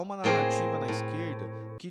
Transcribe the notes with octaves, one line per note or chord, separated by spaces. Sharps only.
A2 A#3 C4 G#4 C5
A2